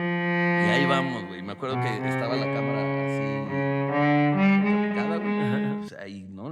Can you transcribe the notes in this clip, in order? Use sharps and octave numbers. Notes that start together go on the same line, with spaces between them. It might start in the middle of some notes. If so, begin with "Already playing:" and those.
Already playing: F3
B2
C3
C#3
C#3
D3
G3
G#3
G#3
G#3